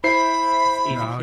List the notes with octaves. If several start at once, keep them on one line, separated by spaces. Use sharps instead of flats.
E4 C5 E5 B5 C7